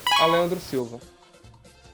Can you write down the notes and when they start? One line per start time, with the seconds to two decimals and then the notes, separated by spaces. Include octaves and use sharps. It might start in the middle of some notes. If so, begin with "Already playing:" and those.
0.07 B5
0.11 G#5
0.16 C#6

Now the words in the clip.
a Leandro Silva,